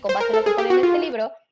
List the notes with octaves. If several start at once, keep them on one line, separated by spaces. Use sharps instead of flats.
C5
A#4
A4
G#4
G4
F#4
F4